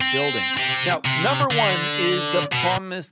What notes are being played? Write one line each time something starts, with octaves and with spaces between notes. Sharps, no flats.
C4
C4 G4
C3
D3
B2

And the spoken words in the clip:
building. Now, number one is the promise